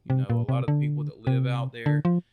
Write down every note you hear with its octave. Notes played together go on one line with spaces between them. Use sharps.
C3
A#2
C3
D3
C3
D3
F3